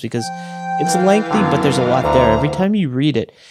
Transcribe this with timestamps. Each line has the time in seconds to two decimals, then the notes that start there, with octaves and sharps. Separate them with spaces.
0.17 F3 G5
0.85 E3 F5
1.31 F#2 D3 F#3 B3
2.04 D2 D3 C5 A#5